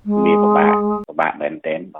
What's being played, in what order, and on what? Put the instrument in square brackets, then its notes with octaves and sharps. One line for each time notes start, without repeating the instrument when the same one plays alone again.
[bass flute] G#3